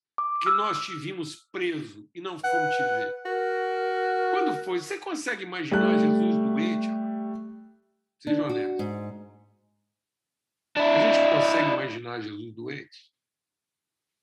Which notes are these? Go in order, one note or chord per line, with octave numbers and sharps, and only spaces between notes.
D6
E6 F6
B4 F#5
F#4 A#4
G3 A3 F#6
D4
F#4
G#2
D4 E4